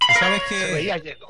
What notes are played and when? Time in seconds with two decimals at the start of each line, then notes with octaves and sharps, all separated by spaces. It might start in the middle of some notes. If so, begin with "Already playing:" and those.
0.02 B5
0.09 F5
0.16 A#4
0.22 C#5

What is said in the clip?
Tú sabes que. Se veía lleno.